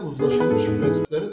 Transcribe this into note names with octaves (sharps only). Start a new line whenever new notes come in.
B3 G#4
G#4
B3
B4
G#2 A4
G#2
E3 G#4